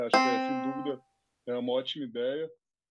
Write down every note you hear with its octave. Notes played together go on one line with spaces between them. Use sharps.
C4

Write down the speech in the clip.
acho que é, sem dúvida é uma ótima ideia.